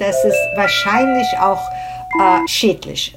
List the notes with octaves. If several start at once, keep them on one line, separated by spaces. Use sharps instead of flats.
C5 E5
D5 E7
F6 B6 D7
F#5
E4 B5 C7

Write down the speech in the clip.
dass es wahrscheinlich auch äh, schädlich